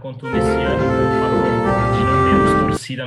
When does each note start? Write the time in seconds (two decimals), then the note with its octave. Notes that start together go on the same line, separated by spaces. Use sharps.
0.24 A#4
0.32 D2 C3 F3 A3 A4
0.50 A#4
0.65 A1 A2 G3 C4 C5
0.77 F4
0.88 A4
0.99 C3 F3 A3
1.32 G2 F3 A#3 F4 A#4
1.65 C2 A#2 F3 G4
1.98 F2 C3 G3
2.31 G1 G2 D#3 A3